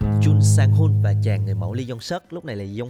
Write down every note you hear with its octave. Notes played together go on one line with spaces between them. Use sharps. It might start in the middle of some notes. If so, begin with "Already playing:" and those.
G#2 D#3